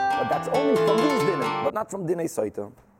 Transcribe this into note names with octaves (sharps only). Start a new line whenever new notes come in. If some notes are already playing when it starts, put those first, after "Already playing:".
Already playing: C4 G4
A#3 D4
E3
A3 D4
E3 F4
E4
A3 D4 F4
A4
D3 A4
G3 A#3 D4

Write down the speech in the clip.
but that's only from these dinim, but not from dinei.